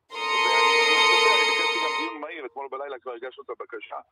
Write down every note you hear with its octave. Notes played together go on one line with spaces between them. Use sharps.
A4 A#4 A#5 C6 D#6 C#7